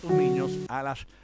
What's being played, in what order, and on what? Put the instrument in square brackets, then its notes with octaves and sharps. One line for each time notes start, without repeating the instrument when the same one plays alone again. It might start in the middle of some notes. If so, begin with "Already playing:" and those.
[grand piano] D3 F#3 F#4